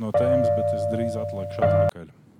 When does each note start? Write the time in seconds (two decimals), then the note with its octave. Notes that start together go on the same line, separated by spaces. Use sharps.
0.14 G2 D#3 D5 F5
1.62 G2 D#3 D5 F5